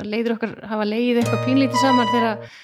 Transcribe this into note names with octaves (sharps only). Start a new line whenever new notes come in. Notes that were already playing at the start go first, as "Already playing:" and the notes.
A#2 D#5
B5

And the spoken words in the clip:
leiður okkar hafa leið eitthvað pínlítið saman þegar